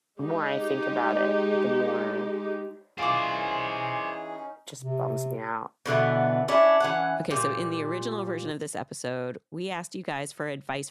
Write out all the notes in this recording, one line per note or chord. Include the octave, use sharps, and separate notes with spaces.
G#3 D#4 G4
E3 C#4 D#4 F4 G#4 C5 D5 D6
C3
B2 D3 E3 B3
C#4 D4 E4
E3 C#4 F#5
A#2 G3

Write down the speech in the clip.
more I think about it, the more it just bums me out. Okay, so in the original version of this episode, we asked you guys for advice